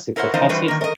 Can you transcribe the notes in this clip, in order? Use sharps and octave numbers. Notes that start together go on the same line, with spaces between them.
E4 A#4 C5 C#5 F#5
E2 F3 D#4 C5 D#5 F5
E3 G3 D4 F#4 B4 C5
D#3 A#3
A#4 D#5